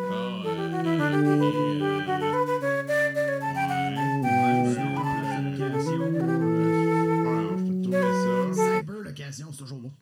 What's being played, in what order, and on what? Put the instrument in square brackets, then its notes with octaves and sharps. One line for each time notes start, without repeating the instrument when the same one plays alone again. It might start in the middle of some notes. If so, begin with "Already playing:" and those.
Already playing: [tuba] F#3 [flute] B4
[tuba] E3 [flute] A4
[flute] G4
F#4
E4
[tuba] D3 [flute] D4
[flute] G4
G4
B4
[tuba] D3 [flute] B4
[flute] G4
[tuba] D3 [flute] F#4
[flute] A4
B4
B4
[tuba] C#3 [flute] C#5
[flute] D5
D5
C#5
A5
G5
F#5
A5
[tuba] B2 [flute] G5
[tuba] C#3 [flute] G5
[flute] B5
A5
A5
G5
G4
A4
[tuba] E3 [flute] B4
[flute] C#5
D5
F#4
G4
A4
[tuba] F#3
[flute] C#5
B4
A4